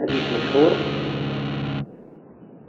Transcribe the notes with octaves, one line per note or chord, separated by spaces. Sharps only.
C#2 D#3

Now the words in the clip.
حديث مشهور.